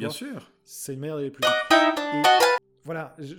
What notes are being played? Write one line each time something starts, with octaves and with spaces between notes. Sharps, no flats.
D#5 F#5 D6
D#4 E4 E5 G5
D4
F#4 D#5 A5
B4 F5 G#5 A5